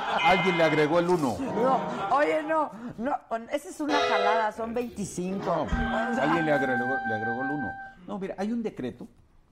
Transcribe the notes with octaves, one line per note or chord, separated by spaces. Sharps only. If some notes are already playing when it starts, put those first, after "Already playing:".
B5 C7 D7 D#7 F#7 G7
D3 F3 G3 D#4 A#4
B3 G#4 E5 F5 B6
A#3 G5